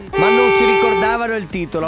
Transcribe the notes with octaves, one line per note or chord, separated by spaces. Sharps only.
G4 A4